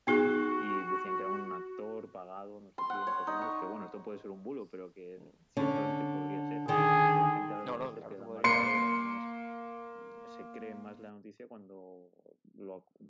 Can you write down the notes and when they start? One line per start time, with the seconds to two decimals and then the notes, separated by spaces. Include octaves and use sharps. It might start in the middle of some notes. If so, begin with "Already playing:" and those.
0.07 B3 D#4 F#4 G#4
2.78 C6
2.90 F#5
3.07 C#5
3.27 D#4
3.42 C#6
5.57 D3 C#4
6.68 D3 D#3 G#4
8.44 A#3 C6 C7 C#7